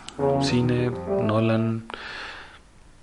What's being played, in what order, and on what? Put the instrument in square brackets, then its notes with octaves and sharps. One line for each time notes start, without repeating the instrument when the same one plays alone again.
[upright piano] E2 [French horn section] C#3
[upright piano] F#3
E2
D#3
G3
F2
[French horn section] G3 [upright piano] A3
[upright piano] A3
A3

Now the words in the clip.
cine, Nolan,